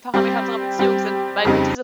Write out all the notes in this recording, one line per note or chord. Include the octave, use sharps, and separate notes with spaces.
G3 C4 G4
G3 C4 G4
F2 C#3 G3 C4 D#4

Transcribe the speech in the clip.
Parameter unserer Beziehung sind, weil wir diese